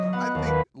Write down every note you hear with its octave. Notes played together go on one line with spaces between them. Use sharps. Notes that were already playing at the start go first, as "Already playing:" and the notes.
Already playing: F#3 D#5
B3 F#5
D#2
B4